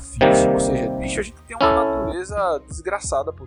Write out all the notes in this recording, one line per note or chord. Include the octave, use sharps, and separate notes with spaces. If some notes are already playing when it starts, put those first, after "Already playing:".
C3 D#3 G3 A#3
C#4 E4 A4